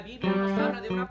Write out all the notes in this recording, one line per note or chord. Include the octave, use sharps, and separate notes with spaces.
F#3 G3
A3 D4
F#3